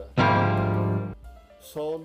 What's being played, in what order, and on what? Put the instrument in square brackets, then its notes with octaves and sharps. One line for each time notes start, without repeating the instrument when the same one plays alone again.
[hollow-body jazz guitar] D2 G#2 F3 G3 A#3